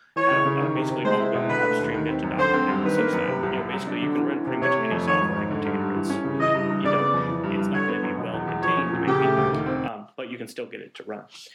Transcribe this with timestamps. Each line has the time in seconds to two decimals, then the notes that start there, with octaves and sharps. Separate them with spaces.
0.16 E3 C#5
0.31 C#3
0.45 C#3
0.60 D#3
0.75 C3
0.90 C3
1.05 G#3 C5
1.20 E4
1.35 B2
1.49 D3 B4
1.64 A3
1.79 D#2
1.94 D#3
2.09 C4
2.23 F#2
2.38 D3 C5
2.53 C4
2.68 G2
2.83 D#3 B4
2.98 A#3
3.13 F#2
3.28 C3
3.43 C2
3.57 C2
3.73 F#3
3.87 D4
4.02 D3
4.17 E3
4.32 C#4
4.47 C3
4.61 C3 C#5
4.77 A3
4.91 F2
5.06 D#3 C#5
5.21 G#2
5.35 G#2
5.51 D3
5.65 G2
5.81 G2
5.95 E3
6.10 C#4
6.25 C#3
6.40 E3 D#5
6.55 G2
6.70 G2
6.84 C#3 D5
6.99 B3
7.14 F2
7.29 E3
7.44 G2
7.58 G2
7.73 D3 C#5
7.88 B3
8.03 F#2
8.18 B2
8.33 E2
8.47 E2
8.62 F3 C#5
8.77 C#4
8.92 A#2
9.07 C#3 G4
9.22 A3
9.37 D2
9.52 D#3
9.66 C4